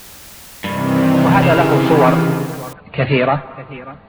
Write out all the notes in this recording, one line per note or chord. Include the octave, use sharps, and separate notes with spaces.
G2 C3 D#3 E3
C#3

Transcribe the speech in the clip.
وهذا له صور كثيرة.